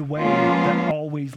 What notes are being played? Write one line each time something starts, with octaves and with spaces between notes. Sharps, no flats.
F3 G#3 A#3 B3 C#4 F4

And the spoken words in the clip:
way that always